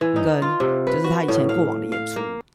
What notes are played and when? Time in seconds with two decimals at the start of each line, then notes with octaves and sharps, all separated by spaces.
0.01 E3
0.16 D#4
0.42 F4
0.60 C3
0.87 B4
1.04 F#4
1.28 A2
1.49 F5
1.92 F5
2.16 A#3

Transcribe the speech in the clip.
跟就是他以前过往的演出